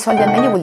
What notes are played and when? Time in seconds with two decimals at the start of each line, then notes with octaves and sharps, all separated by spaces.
0.10 F#5
0.17 C3 D#3 A3 G5
0.27 F#5
0.38 D#5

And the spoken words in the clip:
soldi al meglio vuol